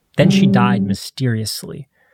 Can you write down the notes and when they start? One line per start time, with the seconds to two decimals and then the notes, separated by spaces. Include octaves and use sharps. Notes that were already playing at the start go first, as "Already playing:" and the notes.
0.19 C#3 F#3 G3